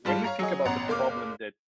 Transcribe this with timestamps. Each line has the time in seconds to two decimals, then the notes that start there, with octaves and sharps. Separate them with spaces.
0.05 G#2 G3 F4 A5
0.24 C#5 F5 A#5
0.39 F#3 G#4 D#5
0.65 A1 B2 F#5 A#5
0.88 F#1 A#3 F5 D6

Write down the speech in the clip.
when we think about the problem that